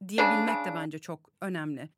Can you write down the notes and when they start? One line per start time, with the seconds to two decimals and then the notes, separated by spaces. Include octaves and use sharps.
0.18 C#3 D4
0.48 C#3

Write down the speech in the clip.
diyebilmek de bence çok önemli.